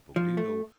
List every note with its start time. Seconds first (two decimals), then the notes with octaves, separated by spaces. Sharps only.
0.16 F3
0.37 A3